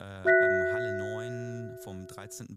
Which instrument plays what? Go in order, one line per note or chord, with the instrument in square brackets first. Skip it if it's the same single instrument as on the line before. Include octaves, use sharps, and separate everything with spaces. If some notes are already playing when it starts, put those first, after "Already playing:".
[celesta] F#4 E5 F#6 A#6 B6